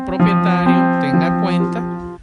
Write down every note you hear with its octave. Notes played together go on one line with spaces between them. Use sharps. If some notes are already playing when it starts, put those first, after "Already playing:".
Already playing: C4
F3
C4
F3
F4